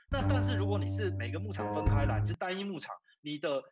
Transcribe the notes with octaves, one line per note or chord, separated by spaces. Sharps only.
F#2
G2
G#2
G#2